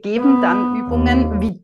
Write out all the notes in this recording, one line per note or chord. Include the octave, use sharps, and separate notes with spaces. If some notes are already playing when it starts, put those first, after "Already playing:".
B3
D#2